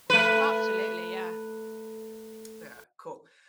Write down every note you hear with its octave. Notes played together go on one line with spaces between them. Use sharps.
A3 B4